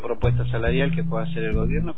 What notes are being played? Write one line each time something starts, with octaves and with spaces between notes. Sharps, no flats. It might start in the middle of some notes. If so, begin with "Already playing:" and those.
B1 B2
C#3 E3
D1 E3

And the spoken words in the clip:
propuesta salarial que pueda hacer el gobierno